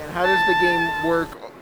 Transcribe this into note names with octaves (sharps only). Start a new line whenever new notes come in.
A5